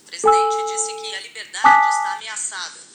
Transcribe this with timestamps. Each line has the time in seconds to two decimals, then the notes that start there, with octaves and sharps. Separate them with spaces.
0.24 A4 G#5 E6
1.64 G#5 A5 D6 D#6 F#6 B6